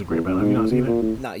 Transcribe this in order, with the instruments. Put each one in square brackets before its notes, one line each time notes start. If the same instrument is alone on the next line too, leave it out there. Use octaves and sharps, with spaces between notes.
[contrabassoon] E2
F#2
G#2
A2
B2
A#2
A2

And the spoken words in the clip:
a great battle. Have you not seen it? Not